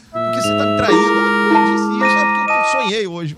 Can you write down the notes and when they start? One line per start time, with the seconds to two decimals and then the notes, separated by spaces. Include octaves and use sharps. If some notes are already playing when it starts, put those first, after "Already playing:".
0.15 A#2 E5
0.44 G#2 F7
0.88 G#3 E4 F4 G#4 A#4 D6 F6
1.51 E4 A5
2.01 C5 A#5 D6 A#6 D#7
2.48 D#5 A5 D#7